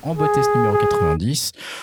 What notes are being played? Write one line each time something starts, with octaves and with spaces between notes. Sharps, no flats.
G#4
G#4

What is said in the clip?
en beauté ce numéro 90.